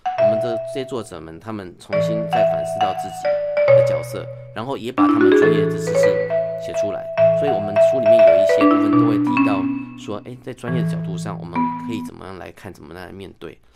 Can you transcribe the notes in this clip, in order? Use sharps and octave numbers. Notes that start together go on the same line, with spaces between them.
F#5
B2 E5
A2 E3 D5
F#5
E5
F#5
D5
D5
B2 C#5
D4
E4
F#4
G#4
A2 E3 A4
B4
C#5
B4
E5
E5
A2 E3 E5
F#5
E5
E5
E5
D5
B4
D4
E4
B2 D4
B3
C#4
A2 E3
B3